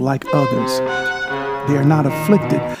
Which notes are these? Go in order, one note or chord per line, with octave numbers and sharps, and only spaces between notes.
C5
C3
F#5
C#3
A#2
D#3
B2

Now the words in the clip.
like others. They are not afflicted